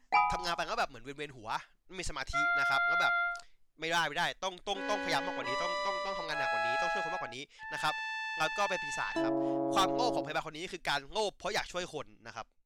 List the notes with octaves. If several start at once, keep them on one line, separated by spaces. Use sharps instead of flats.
F#5 G#5 B5 D#6
F5
C#4 B4
D5 B5
E5 G#5
A5
C#3 E4